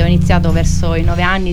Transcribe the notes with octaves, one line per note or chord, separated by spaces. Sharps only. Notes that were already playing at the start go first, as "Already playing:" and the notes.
Already playing: F2 D3
F3
F2
F2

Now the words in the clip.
ho iniziato verso i 9 anni,